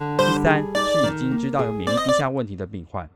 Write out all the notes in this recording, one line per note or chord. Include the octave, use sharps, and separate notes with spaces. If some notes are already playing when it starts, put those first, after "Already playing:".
Already playing: D3 D4
G3 C5
G#4
D#4 D5
D#3
A#3
G#4
C4 D5
D#5
D5